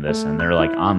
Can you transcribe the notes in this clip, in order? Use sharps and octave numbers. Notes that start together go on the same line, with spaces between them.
A3
F#6
E4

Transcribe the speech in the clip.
this and they're like on